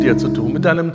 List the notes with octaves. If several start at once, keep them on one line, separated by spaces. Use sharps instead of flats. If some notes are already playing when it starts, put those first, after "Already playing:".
Already playing: C#2 C#3 G#3 D#4 E4
C#3 F#3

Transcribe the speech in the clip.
dir zu tun, mit deinem